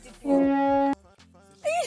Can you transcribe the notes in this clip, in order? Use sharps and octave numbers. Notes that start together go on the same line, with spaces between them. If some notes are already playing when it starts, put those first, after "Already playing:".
F#2 F3 C#4